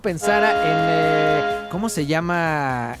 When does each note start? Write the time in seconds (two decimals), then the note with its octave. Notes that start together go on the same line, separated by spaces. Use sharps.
0.23 G#3 F5